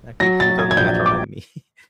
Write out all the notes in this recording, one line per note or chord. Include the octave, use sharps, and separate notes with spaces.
F#3 A#6
A6
F#3
G#6
G#6
A#1 G6
D6